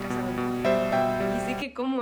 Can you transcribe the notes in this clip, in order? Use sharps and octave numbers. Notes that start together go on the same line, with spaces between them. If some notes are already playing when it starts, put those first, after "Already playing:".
Already playing: B2 G3
B2
B2
G3 C5 E5
B2 E5 G5
G3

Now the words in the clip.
casaron. Y se casaron. Y es de que, ¿cómo?